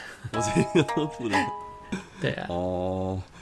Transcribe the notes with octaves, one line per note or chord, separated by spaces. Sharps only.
E4 D#5 G#5
A#3
G#4 B5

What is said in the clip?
都是一个负的对啊，哦，